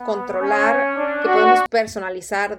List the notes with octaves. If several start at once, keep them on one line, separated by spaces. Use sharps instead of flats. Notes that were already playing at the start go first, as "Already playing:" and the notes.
Already playing: B3
C#4
D4
F#4